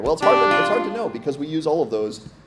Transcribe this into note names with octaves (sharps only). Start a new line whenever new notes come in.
D4 G4
F4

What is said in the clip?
Well, it's hard to, it's hard to know because we use all of those